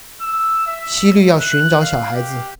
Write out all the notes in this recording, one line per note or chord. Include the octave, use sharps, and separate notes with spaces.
E6
E5
F#6
F5
G4